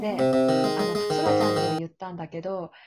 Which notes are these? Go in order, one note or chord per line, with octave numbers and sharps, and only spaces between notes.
C3
C3
D#3
G#3
G#3
G#3
D#3
G#2
G#3
D#3